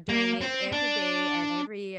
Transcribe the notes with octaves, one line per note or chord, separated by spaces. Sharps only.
A#3
C4
D4